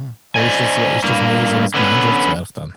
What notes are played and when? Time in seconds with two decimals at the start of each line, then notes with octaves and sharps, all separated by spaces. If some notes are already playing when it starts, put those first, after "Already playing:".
0.36 C5 D5 D#5 G#5
1.04 G2 A#3
1.74 D3 B3 C#4 B4